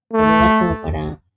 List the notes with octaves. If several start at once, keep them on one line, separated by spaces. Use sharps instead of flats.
A3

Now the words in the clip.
el lugar como para,